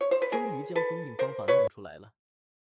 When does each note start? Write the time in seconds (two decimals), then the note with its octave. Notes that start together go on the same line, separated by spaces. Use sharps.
0.01 C#5
0.11 C5
0.22 B4
0.32 G#4 A#4
0.75 A4 B4
1.19 A#4 C5
1.48 B4 C#5